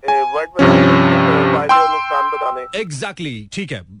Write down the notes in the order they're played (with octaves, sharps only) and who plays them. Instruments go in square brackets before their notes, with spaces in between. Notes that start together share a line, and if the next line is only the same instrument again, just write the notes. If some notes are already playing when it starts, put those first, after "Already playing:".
[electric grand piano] G#5
G2 C3 F3 C#4
G5 C6 E6